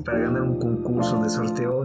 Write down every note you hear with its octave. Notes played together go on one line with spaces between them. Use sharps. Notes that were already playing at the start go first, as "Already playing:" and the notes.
A#2 F3 A#3 D#4 G4
F3 A3 D4 F4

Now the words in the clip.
para ganar un concurso de sorteo